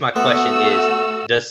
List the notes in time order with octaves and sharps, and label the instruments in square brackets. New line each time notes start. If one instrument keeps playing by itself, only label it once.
[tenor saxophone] A3 [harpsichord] B3 [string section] F#4 [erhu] E6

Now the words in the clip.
my question is does